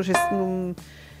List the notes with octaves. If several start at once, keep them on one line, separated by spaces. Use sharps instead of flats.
F4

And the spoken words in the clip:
c'è, non,